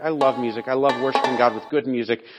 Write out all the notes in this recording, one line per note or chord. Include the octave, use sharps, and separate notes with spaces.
C#4
D4
C#4
D4